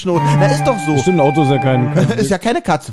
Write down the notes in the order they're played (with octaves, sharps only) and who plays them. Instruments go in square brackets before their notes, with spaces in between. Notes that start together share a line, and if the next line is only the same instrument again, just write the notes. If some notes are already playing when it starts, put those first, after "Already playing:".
[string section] D3 [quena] A#5
[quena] G#5
G5
[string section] D3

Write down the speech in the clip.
schnurrt. Na, ist doch so. Stimmt, ein Auto ist ja kein, kein Ist ja keine Katze.